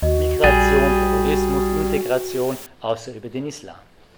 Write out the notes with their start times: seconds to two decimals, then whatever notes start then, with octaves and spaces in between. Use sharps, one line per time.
0.02 D#2 F#4 D#5
0.44 A#1 G3 G#4 G5 G#5 A6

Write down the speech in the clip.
Migration, Terrorismus, Integration, außer über den Islam.